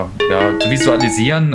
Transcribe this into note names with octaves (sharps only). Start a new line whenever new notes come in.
G#4
E4
D#5
E4
G#5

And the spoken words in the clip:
ja, zu visualisieren.